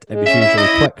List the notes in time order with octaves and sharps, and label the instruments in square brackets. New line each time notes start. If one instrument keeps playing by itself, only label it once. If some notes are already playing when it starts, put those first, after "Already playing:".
[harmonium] G#3
[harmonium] C#4 [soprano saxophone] E5
[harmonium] E4 [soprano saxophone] E5
[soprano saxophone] D#5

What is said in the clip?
it was usually quick